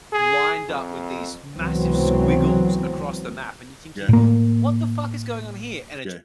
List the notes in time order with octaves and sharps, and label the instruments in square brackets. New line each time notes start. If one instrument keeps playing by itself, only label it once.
[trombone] G#4
F2
[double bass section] C#2 C3 E3 F#3 B3 C4
[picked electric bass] A2 A#3